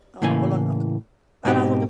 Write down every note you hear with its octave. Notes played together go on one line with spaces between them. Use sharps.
A2 C#3 E3 A#3 G#5
G#2 B2 C4 D#4 G4